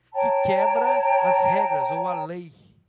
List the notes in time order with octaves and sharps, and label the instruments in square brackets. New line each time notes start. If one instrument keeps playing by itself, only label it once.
[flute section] C#5 G5 A5 A#5